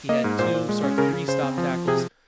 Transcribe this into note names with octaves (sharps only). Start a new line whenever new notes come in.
A#3 D#5
G#2
A#2 C5
A#2
G#3
C#4
C#3 A#4
C#3
C#3 C5
C4
F3
F3
C3 G#4